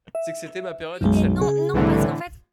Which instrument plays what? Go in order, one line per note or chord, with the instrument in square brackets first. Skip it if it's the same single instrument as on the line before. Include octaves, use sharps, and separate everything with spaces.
[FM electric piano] E5
[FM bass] B1 [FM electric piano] F#2 G#3
[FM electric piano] C#3 G#4
[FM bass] C2 [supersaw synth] A2 D3 E3